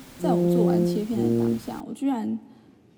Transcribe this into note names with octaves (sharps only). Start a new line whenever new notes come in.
F3
A#2